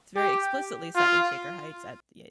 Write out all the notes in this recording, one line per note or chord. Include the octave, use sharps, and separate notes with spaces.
G4
F4